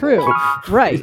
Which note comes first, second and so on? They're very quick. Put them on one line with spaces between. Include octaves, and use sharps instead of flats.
B5 G#5 C#6 F6 D#6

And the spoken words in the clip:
true, right?